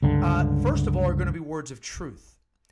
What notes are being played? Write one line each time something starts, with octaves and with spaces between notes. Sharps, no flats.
C#2 G2 D3